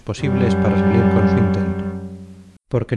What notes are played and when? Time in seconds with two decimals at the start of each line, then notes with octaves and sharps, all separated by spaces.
0.20 F#2 G3